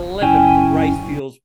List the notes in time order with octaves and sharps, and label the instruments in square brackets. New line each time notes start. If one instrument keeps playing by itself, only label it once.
[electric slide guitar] F#2 C#3 C#4 E4 G5 G#5